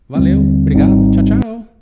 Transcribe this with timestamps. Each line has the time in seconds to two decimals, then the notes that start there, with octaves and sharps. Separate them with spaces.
0.15 D#2 D3 G3 C4
0.73 G#1 G#2 G3 C4 D#4